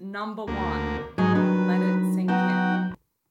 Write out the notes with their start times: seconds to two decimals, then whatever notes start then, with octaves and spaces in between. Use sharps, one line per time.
0.47 D2 A#3
1.18 G#2 F#3 D#4 G#4
1.35 D#3 G3 D4 B4
2.28 B3 D#4 F#4 G5 A5